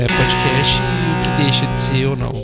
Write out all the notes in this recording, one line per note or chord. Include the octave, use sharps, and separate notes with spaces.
B2 F#3